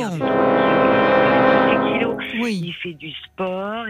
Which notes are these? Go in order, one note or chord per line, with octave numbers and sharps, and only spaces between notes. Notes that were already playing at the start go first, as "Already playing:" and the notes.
C2 G#2 C#3 E3 C4